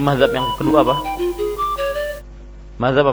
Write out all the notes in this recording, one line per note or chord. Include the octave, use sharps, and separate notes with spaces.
A#4
B5
D#4
B5
G5
F4
G#4
D6
C#5
D5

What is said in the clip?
mazhab yang kedua apa? Mazhab